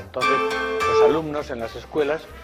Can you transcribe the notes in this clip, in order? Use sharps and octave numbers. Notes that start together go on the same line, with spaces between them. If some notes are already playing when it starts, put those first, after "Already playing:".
A3 C4 A4 D6
A3 C4
A3 C4 A4 D6